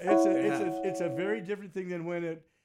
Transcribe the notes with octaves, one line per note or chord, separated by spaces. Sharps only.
E4 C#5 F#5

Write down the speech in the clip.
It's a They it's have. a it's a very different thing than when it